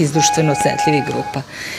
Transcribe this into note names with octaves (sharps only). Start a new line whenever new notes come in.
F#5 G#5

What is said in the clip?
iz društveno osetljivih grupa.